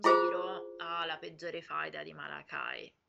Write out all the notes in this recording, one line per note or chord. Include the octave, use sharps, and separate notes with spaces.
E4 F4 G#4 C5